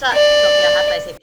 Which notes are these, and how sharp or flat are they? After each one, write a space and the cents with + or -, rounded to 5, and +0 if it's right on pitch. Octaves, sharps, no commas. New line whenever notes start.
D5 +10